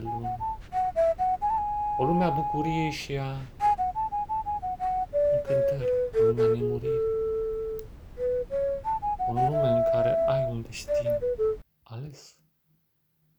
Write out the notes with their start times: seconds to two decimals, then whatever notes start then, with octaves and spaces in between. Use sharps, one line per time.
0.06 G#5
0.23 F#5
0.40 A5
0.74 F#5
0.96 E5
1.19 F#5
1.42 G#5
1.50 A5
1.58 G#5
3.61 G#5
3.78 F#5
3.95 A5
4.12 G#5
4.29 A5
4.46 G#5
4.62 F#5
4.80 F#5
5.13 D5
5.47 C#5
5.81 B4
6.15 A4
6.37 A4
6.60 G#4
6.83 A4
8.18 B4
8.51 C#5
8.85 A5
9.02 G#5
9.19 F#5
9.36 F#5
9.52 E5
10.88 D5
11.05 D5
11.21 B4
11.38 A4